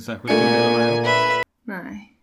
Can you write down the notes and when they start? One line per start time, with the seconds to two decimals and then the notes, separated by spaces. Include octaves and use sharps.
0.28 A#2 A3 D4 G#5 C#7
1.04 B4 E5